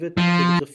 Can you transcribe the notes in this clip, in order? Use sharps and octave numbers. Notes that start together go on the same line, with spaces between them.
F3